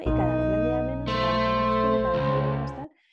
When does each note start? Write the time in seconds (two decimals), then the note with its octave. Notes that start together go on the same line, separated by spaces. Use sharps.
0.06 B1 D#4
1.08 A3 C5
2.14 C#2